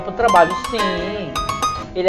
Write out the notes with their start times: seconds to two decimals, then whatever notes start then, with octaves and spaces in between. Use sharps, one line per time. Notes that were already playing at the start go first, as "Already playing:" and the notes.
Already playing: F#4 C5 D#5
0.28 C6
0.36 A5
0.50 C6
0.64 C#6
0.78 E4 G#4 D#5 C6
1.36 D#6
1.49 C#6
1.62 D#6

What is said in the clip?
para o trabalho. Sim, ele